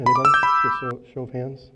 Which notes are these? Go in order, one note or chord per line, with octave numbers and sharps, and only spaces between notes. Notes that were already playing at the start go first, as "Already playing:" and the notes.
B5
D6
E6
G6
B5